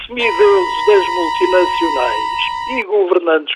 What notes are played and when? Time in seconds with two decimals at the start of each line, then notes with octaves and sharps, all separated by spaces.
0.19 A#5 B5